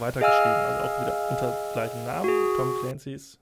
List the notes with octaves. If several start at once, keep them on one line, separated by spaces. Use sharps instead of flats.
G#4 D#5 F5 G#5 E6 F6
F#4 G#4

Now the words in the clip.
weitergeschrieben. Also auch wieder unter gleichem Namen, Tom Clancy's.